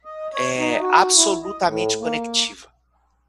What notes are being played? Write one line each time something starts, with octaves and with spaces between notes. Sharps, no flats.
D#5
C#5
D#4
F#4
E4
D#5
A2
A#3